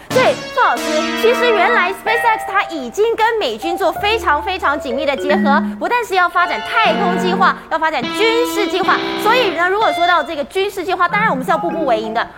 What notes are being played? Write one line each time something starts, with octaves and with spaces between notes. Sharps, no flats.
A#2 D#3 A3 C#4 D4 F4
C#5
A#3 D#4 E4 E5
D#5 E5 G5
G5
D2
F4
A5
E5
C#5
F#4
G#3
A4 F5 F#6
F#3 A#3
E4
E4 G4
F5
E3 F#3
G#5 D#6
G3 E4 G4
F5 A5